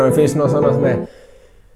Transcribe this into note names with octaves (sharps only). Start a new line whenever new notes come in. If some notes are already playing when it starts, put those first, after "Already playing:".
Already playing: A4
E3 G3 B3
C#3
E3 G3 B3
A#2 A4 B4
F3 G#3 B3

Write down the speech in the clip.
om Det finns några sådana som är,